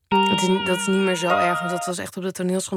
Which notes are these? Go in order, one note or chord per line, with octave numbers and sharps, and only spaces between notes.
G3 A#4 A#5
D#5 F5 D#6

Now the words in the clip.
het is, dat is niet meer zo erg, want dat was echt op de toneelschool